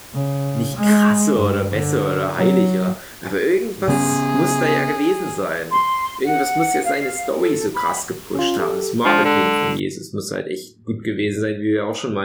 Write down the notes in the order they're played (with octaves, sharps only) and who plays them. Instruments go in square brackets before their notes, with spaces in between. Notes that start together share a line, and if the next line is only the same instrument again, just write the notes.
[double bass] C#3
G#3
G2
D3
F#3
[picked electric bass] C#3 B3 C#4 [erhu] G#4
[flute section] C6
F#5
F5
A4
B5
[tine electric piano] C#4 F4
G4 A4
[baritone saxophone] F3 [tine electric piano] G#3 D4
[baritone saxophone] D3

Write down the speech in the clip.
nicht krasser oder besser oder heiliger. Aber irgendwas mhm. muss da ja gewesen sein. Irgendwas muss ja seine Story so krass gepusht haben. Das Marketing von Jesus muss halt echt gut gewesen sein, wie wir auch schon mal